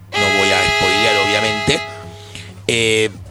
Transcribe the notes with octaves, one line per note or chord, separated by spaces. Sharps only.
G#4 E5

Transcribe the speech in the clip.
No voy a spoilear, obviamente. Eh,